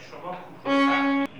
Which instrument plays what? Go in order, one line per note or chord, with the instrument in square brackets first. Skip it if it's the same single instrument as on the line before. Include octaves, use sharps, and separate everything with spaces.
[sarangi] C#4